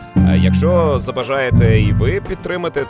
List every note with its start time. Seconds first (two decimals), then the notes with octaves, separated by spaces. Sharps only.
0.16 F2 C3 F#3 D4
1.51 G1 A#2 F3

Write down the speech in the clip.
Якщо забажаєте і ви підтримати,